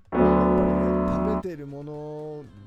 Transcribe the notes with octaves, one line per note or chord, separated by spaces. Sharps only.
D2 D3 F#3 B3 D4